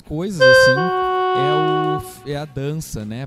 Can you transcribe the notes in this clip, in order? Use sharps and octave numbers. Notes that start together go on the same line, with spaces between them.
C5
F#4